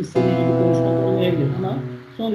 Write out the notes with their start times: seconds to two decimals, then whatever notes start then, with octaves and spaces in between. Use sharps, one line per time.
0.15 B2 E3 B3 C4 F5
1.24 C#3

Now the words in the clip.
istediği gibi konuşmak olmayabilir ama son